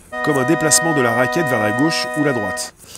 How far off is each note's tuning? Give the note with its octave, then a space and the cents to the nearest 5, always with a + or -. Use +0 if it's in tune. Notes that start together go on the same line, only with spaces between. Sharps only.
B3 +0 D#5 +0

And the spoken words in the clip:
comme un déplacement de la raquette vers la gauche ou la droite.